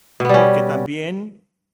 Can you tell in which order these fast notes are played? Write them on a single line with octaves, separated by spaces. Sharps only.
B2 B3 G3 C#4